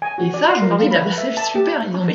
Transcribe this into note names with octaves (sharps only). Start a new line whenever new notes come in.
G#5
F#4
D5
C6
A#4
F5
B5
B4
E5
A5
G4